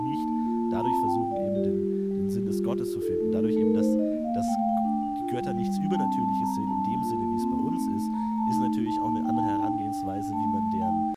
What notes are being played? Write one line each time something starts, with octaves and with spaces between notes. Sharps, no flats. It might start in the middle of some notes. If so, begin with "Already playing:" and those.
Already playing: D#4 A5
A#3
A#3
F4
F4
A#5
C4 A5
F4
G5
F4
D5
G3
F4 G4
G3
G3
G3
G3
F4
F4
F4
D#4 A4
A3
D#4
A4
A3
A#4
D#4 C5
D#4
D#5
A#3
F5
A#3
A3 G5
F5
A3 G5
D4
D4
F4
G3
G3
D4
G5
C4 A5
G3
A5
C4
A#5
G3
D4 A5
A#3
F4
A#3
C4
D#4
A3
A3
A3 A#5
A3
A5
D#4
D#4
D#4 A5
A#3
D#4 G5
A5
D#4
D4 G5
D4
D4
D4
A3 A5
A3
A5
A3
G5
D#4